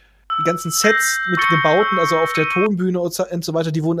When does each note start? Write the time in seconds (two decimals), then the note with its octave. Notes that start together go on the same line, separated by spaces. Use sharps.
0.30 E6
0.84 E6 G6 A#6 C7
1.37 C#6 E6 A6 C#7 G7
1.80 E6 G6
2.35 E6 C#7 D#7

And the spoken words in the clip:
die ganzen Sets mit den Gebauten, also auf der Tonbühne und so weiter, die wurden